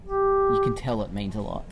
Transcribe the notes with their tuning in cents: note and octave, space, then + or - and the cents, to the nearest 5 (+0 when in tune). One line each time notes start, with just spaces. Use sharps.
G4 +0